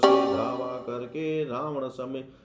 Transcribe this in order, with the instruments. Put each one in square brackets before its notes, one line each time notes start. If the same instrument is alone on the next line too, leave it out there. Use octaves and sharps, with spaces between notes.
[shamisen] C#4 G4 D5